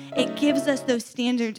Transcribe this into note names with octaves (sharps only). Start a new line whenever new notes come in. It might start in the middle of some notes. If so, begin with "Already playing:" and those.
Already playing: C#3
E5
F#3 A3 C#4 D#4 D#5
C#3 E4 E5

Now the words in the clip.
It gives us those standards.